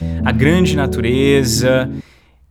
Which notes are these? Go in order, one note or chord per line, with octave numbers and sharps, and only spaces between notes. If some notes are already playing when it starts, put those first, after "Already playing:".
Already playing: E2
A2
F#3
A3
E4
C#3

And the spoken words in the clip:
a grande natureza,